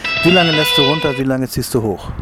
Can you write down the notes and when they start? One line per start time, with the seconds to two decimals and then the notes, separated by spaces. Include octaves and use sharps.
0.06 E5
0.17 E5
0.29 F5
0.41 F#5
0.53 B4